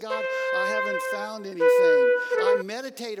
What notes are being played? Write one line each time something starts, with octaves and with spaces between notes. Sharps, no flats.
C5
B4
B4
A4
B4